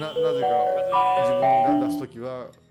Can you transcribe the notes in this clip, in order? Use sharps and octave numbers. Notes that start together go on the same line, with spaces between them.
B4
D5 F#5
C#5
F#5 B5 D6
C#5
E5 G5
D4